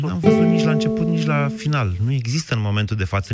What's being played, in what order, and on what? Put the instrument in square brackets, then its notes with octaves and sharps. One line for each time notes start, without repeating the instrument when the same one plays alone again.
[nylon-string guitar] A3 G4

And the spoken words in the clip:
Nu am văzut nici la început, nici la final. Nu există în momentul de față.